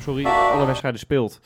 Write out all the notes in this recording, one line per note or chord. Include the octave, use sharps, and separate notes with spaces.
A#3 D4 F#4 D5 E5
D4 D#4 G4